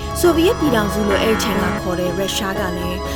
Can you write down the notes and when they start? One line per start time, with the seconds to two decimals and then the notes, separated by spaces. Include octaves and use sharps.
0.24 F#2
0.67 E3
1.10 F#2
1.54 G#3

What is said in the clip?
ဆိုဗီယက်ပြည်ထောင်စုလိုအဲ့အချိန်ကခေါ်တဲ့ရုရှားကလည်း